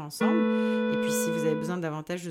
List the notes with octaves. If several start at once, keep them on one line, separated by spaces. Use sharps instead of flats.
A3 B4